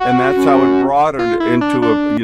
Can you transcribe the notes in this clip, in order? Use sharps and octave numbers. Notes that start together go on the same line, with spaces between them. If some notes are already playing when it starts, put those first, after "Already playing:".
Already playing: F#4
C#4
F4
E4
D4
D4